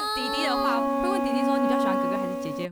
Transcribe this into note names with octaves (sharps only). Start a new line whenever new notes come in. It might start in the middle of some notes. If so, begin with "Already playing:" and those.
B3 C#4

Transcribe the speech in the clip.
弟弟的话，哦、会问弟弟说，你比较喜欢哥哥还是姐姐？